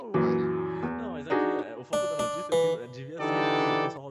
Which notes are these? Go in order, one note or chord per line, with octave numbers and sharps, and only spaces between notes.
F#2 A#2 E3 F#3
E2
D4 D#4 F#4 G#4
D4
D4
E3
D3 E3 D#4 G4 A4 D5